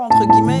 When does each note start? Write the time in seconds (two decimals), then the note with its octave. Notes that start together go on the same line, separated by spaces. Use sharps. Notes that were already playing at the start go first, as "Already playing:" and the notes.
0.10 A2 A5
0.29 A2 A5